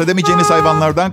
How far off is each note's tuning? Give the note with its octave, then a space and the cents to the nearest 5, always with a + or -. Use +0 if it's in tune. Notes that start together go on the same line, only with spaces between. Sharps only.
G#4 -5